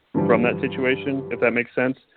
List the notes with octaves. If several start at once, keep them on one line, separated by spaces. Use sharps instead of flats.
G2 D3 E3 F3 G3